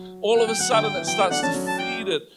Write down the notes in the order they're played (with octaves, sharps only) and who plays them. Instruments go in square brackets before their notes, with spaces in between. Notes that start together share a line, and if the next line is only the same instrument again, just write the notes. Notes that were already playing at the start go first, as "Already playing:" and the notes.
Already playing: [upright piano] F#3
[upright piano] F#3 [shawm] F#5
[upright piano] F#3 [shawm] G5
[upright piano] F#3 [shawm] F#5
[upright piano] D3 [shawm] G5
[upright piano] D3 [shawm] G5
[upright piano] E3
[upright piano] F#3 [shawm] G5
[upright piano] A3
[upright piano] D4 [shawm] F#5
[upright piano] C#4 [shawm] A5
[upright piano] F#3
[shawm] A5
G5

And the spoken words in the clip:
all of a sudden it starts to feed it.